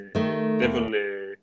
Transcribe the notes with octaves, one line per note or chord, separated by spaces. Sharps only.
D#3 A3
D#2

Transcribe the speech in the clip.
דבון